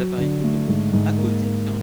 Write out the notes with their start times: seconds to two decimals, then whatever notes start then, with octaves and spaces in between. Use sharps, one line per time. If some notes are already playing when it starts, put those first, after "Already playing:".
Already playing: F#3
0.18 D3
0.44 A3
0.68 G#2
0.93 G#2
1.18 A#3
1.42 A#3